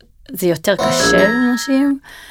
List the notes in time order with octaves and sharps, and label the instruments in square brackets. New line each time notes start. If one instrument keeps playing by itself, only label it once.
[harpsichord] E3 B3 [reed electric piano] C5 C#5 E5
[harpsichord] A#1 [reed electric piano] E6 G#6
[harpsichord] A#5